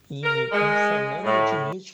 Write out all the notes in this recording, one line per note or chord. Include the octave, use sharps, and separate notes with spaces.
A#4
G#3
A2